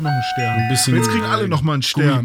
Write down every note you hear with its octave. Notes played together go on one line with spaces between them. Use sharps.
F#5 E6 F#6 G6
B6 D#7 F7
A6 D#7
A4 A#5 D#6 G6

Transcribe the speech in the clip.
noch einen Stern. Ein bisschen, und jetzt kriegen alle äh, noch mal einen Stern.